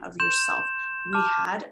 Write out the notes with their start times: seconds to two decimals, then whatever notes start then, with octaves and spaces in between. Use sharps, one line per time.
0.20 C6 G6 E7
1.13 A5 D6 F6